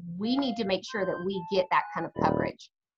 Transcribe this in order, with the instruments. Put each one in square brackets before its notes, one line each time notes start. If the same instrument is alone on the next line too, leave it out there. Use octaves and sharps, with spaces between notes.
[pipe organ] F5
C6 G6
A5
G#5 F#6
[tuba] D#1 [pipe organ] E4 D5 B5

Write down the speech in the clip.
we need to make sure that we get that kind of coverage.